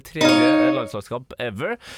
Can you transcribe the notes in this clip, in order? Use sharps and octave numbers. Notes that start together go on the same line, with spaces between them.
D#4 C#5 F5